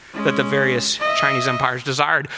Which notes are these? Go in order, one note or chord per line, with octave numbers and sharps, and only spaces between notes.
G#3 C#4
D#5 E5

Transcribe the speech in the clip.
that the various Chinese empires desired.